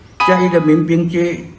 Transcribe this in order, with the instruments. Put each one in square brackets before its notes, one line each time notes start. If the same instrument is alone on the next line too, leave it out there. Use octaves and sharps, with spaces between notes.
[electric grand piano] G#5 B5 D#6 D#7